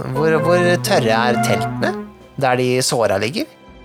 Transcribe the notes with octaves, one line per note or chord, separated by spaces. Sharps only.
A3 B4
B2 C5
B2
A3
A3
B2 F5
B2
G#3